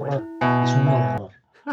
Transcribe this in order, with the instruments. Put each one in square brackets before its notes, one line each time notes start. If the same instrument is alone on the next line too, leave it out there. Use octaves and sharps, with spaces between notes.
[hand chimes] E4
[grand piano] B2 [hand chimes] B4 E5 G#5
[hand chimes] E4
B4 E5 G#5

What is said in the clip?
buena. Es un horror.